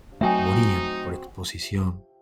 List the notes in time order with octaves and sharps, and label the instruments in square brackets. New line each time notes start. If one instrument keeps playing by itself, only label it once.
[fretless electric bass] F#3 A3 [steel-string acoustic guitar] C4 F#4 [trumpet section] D#4 [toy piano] E5 G5 G#5